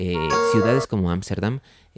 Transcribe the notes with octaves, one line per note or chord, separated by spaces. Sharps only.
A#5 C#6 F6
A#3 C#5
D5 E5 F5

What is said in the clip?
ciudades como Ámsterdam